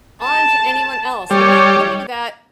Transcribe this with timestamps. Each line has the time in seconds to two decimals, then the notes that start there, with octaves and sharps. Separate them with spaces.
0.22 A5
1.30 G3 C#5